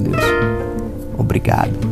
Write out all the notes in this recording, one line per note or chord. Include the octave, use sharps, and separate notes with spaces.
F4 A#4 D#5 E5